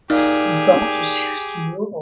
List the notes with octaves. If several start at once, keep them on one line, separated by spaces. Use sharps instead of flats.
A#2 D#4 G4 G#4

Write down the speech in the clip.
entend, je cherche toujours.